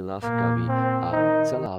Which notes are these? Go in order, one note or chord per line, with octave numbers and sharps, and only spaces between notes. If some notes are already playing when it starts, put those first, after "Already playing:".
A#2 A#3
C4
D#3 D#4